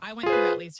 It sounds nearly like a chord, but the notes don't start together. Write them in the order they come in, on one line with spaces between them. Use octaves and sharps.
F4 G#4 C5 B4